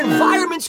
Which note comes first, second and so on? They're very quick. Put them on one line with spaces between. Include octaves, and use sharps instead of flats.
D#4 A#3 F#4 G4 A4